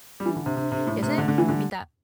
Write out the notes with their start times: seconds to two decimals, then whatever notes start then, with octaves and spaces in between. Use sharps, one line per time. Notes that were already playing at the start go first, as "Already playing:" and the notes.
0.20 G3
0.26 E3 D4
0.36 D3
0.41 D4
0.46 C3
0.57 C3 C5
0.71 C3 A4
0.87 A2 A3
1.02 C3 D4
1.17 D3 A3
1.28 D3
1.34 E3 G4
1.48 D3 G3